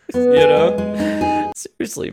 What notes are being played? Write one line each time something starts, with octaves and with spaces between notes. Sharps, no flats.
B3
G#4
G#3
G#3
D#4
G#4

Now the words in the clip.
you know? Seriously,